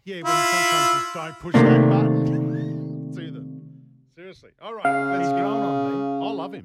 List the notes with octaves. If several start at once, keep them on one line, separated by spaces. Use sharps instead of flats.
E4 F4
C3 D#3 A3 A#3 C4 D4
C#3 F5